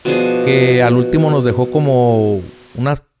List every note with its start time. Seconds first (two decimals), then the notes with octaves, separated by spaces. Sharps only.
0.05 B2 F3 D4 G#4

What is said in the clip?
que al último nos dejó como unas